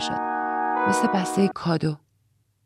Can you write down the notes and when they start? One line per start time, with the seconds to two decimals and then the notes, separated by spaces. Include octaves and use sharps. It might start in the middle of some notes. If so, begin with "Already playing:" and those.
Already playing: A#3 D#4 F#4 G#5
0.73 B4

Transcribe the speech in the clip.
شد. مثل بسته کادو.